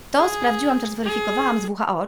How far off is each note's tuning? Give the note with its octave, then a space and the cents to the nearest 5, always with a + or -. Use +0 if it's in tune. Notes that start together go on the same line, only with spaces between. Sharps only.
G#4 +0
G#4 +25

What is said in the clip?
To sprawdziłam, też zweryfikowałam z WHO,